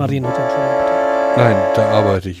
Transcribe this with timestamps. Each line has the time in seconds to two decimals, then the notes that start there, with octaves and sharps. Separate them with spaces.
0.23 C#4 E4 F4 A4 D5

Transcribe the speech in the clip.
Marienhütte, entschuldige bitte. Nein, da arbeite ich.